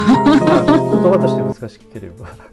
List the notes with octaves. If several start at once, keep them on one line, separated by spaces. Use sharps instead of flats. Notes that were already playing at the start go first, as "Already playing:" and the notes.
Already playing: G#3 C6
C3 A#5
F3 D#5
C3
G#3
C3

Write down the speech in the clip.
まあ、言葉として難しければ、